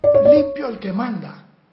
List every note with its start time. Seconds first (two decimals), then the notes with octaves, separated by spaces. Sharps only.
0.04 D5
0.14 C#5
0.25 D5
0.36 C#5